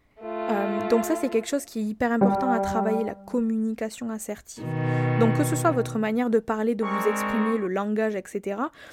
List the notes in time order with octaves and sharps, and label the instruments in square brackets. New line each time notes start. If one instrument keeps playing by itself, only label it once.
[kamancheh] A3 F4
[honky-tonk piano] G3
[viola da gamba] B2 D#3
[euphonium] G#3 [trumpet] C4 [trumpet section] D4 G#4 A#4 [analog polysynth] C#6